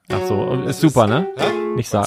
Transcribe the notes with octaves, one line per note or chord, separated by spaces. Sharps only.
F#3 F#4
F#4 G4
A3 F4 G#4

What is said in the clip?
Ach so, ist super, ne? Hä? Nicht sagen.